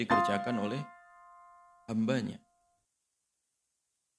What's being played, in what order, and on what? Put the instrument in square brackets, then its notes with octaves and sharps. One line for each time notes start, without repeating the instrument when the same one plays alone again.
[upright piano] F5 C6 D#6 A6